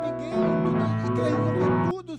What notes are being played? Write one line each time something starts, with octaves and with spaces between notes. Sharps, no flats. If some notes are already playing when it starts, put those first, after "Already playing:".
Already playing: B2 E4
F#3 A3
E3
D3
B2
A2 E4
B2
B3
A2 D3
F#3
F#2 B2 E3